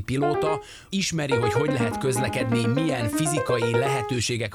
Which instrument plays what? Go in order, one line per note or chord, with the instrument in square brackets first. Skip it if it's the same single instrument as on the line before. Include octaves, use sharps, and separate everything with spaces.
[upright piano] F4
G4
G#4
A#4
G#4
A#4
C4
A#3
G#3
G3
G#3
G#3
C4
A#3
A#3
C4
C4
D4
D#4
F4
C5
C5
A#4
A#4
G#4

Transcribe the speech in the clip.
pilóta ismeri, hogy hogy lehet közlekedni, milyen fizikai lehetőségek